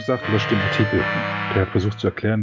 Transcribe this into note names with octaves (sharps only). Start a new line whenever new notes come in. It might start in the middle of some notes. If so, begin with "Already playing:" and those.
Already playing: D#5
G2 D3 F3
D5
G#2 E3 G3